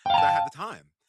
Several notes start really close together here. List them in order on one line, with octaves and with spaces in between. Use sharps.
G5 F5 A#5 A5